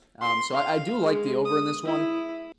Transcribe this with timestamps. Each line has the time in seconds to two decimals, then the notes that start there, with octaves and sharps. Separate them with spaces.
0.21 C6
0.53 F5
1.01 G#3
1.45 D#6
1.85 E4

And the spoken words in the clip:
Um, so I, I do like the over in this one.